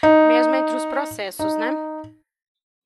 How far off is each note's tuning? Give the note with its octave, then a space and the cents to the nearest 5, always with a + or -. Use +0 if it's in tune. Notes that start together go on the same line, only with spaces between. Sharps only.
D#4 +0
D#4 -5